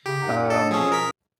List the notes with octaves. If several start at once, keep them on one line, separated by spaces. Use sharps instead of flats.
C#3 G4
F#2 D#4 F#5
D4 A4 C#5 D#5
F2 B2 F3 C#4 G#4
A#4 B6